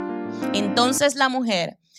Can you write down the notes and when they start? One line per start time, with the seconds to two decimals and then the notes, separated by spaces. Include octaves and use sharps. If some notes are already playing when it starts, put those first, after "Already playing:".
Already playing: G3 D4 F4
0.09 A#3
0.25 A2
0.42 A#3 C4 D#4
0.59 A2
0.67 D4
0.75 A2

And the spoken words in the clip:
Entonces la mujer,